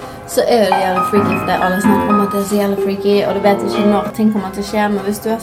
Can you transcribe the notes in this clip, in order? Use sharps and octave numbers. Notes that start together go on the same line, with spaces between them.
G5
D#6
A1
D#7
G#6
F2
D#6
G4
F2 A#2 A4
G#4 C#5 D#5 D6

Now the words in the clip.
så er det jævlig freaky, for det alle snakker om at det er så jævlig freaky, og du vet ikke når ting kommer til å skje, men hvis du har